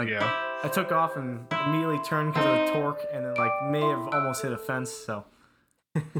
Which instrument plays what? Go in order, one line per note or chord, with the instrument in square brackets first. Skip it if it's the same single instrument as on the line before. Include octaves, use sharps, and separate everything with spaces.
[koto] E4 G4 [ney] C5
[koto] E4 [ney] C6
[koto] C4 [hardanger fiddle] D#4
[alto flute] D5
[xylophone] G5 D6 D7
[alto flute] E4 [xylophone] E5 C6
[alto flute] E5 [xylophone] E6 F#6 D7
[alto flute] A4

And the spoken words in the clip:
like, yeah. I took off and immediately turned because of the torque, and then like may have almost hit a fence. So.